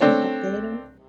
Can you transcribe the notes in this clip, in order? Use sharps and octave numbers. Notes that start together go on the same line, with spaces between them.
A3 C4 D4 C#5